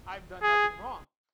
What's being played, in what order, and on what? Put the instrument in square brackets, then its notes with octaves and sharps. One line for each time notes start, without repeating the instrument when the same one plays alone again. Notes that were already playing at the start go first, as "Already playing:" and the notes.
[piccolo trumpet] G#4